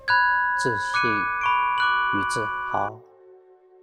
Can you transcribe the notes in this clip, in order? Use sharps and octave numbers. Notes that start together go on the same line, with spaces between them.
B5 F#6 G#6
D6 F#6 C#7 D#7
B5 C#6 D7
D6 F#6 F#7